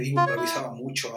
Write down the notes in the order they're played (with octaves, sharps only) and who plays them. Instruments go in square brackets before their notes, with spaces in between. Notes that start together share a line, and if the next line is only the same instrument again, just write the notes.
[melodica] F4
C#5
E4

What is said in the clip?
digo, improvisaba mucho,